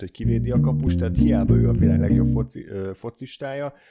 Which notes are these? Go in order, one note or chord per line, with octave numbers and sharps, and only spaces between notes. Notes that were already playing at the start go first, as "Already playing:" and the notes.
A#1 A#2 G3
D2 D3 F3 A#3
F2 F3 C4
C2 C3 A#3 D4
A#1 A#2 F3
F2 D3 A#3
C2 C3 A#3 D4